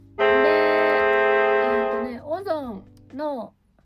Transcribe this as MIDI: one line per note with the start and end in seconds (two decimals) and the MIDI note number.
0.19 2.08 57
0.19 2.08 60
0.19 2.08 68